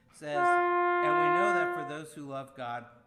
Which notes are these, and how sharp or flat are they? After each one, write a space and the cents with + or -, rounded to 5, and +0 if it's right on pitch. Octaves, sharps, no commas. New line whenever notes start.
F4 +15